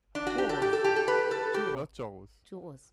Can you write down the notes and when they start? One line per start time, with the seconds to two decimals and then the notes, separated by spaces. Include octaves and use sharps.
0.15 D4
0.27 F#4
0.38 G4
0.49 A4
0.62 G4
0.73 A4
0.84 G4
0.96 A4
1.08 B4
1.31 A4
1.54 G4